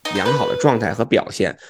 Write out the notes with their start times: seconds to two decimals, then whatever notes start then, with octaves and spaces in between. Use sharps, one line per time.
0.05 D#4
0.15 C5
0.26 B4